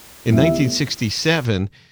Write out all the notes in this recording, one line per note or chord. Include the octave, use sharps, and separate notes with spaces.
A2 E3 G3 B3 E4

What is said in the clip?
In mm. 1967,